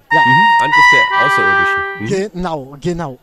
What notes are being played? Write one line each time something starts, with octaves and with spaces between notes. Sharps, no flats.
A#5
B5
G4